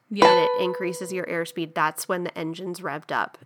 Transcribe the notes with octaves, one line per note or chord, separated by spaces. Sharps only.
B4 A5